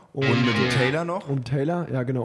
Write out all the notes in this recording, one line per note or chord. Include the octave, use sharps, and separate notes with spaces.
A#2
A#2
C3
A#2
F#2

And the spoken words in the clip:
Und mit dem äh, Taylor noch? Und Taylor, ja genau.